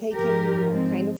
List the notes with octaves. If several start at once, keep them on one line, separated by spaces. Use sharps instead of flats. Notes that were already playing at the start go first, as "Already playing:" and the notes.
G#2 F3 G4 A#4
G#3 C4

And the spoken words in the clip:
taking you know kind of